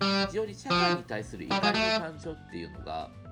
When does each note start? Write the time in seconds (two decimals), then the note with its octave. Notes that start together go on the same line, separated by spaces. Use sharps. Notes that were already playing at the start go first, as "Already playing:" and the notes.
0.01 G3
0.70 F3
1.51 G3
1.63 G#3
1.74 A3